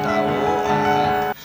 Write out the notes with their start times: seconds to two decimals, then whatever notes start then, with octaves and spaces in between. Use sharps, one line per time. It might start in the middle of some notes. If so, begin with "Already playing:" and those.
Already playing: D2 D3 G#3 F#5 G#5
0.08 E5
0.27 D2 F#5
0.47 G#5
0.65 D3 G#3 A5
0.85 F#5
1.04 D2 G#5